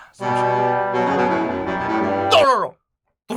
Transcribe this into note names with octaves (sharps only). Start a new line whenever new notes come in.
B2 G3
G3
B2 F#3
C#3
B2
A2
F#2
F#2 G3
B2
A2
G2 G3